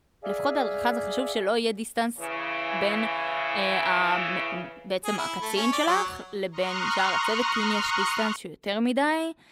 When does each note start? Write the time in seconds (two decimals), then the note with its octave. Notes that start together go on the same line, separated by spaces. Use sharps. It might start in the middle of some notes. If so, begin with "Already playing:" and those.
0.24 G#4 D5 E5 F5 G#5
2.18 C#3 E3
5.05 G#4
5.18 E4
5.42 A3
5.57 C#4
5.73 D5
5.87 F#3
6.50 A#5 C6 C#6 D#6 F6 F#6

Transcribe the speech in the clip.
לפחות בהדרכה זה חשוב שלא יהיה דיסטנס בין בעצם הקצין שלך לבין שאר הצוות, כי אם יש דיסטנס שהוא יותר מדי,